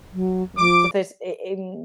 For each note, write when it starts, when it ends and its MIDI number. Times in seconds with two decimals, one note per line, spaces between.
0.13 0.43 54
0.57 0.86 53
0.57 0.86 86